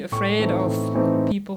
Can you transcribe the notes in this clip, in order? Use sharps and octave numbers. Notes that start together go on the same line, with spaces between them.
A2 C#6
E3 A3 C4 D#4
A2
E3 A3 C4 D#4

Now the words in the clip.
afraid of people